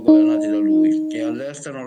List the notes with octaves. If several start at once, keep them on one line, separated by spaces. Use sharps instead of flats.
D#4